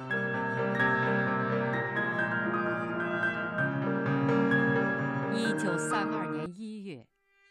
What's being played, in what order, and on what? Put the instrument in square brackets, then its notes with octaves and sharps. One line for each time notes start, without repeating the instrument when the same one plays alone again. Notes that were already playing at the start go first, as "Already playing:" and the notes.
Already playing: [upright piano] C3
G3 A#3 G#6
C3
G3 A#3
A#6
C3 G#6
G3
A#3
C3
G3 A#3
A#2 A#6
F3 G#3 G#6
A#2 G6
F6
F3 G#3
D#6
A#2 F6
F3 G#3 F6
G6
A#2 F6
G6
F3 G#3 F6
C#3 G6
G3 A#3
C#3
G3 A#3
C#3 G#6
G3 A#3
C#3
G3 A#3
D#3 G6
A#3 F6
D#3 D#6
A#3